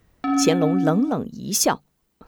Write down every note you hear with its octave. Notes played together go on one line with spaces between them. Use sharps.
C#4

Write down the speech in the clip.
乾隆冷冷一笑